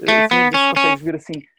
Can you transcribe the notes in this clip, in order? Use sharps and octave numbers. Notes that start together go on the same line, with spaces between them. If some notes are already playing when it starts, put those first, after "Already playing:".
A3
B3
C#4
C#4